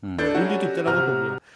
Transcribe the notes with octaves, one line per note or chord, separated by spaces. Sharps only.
D4 A4 G6
F#3 G3 C#4 F#4
C3 F#4 A#5 F6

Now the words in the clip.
음. 뭐 일리도 있다라고 보고요.